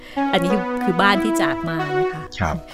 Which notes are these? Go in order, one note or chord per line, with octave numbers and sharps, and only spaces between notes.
C#4
B3
B3
E4
F#4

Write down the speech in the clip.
อันนี้คือคือบ้านที่จากมานะคะครับ